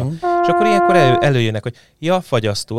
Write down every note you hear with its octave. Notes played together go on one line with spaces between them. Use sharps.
F4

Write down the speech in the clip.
Mhm. Uh-huh. És akkor ilyenkor elő, előjönnek, hogy ja, fagyasztó.